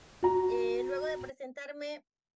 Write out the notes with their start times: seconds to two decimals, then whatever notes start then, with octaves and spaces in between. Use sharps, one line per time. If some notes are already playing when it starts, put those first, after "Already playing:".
0.23 F#4 A#5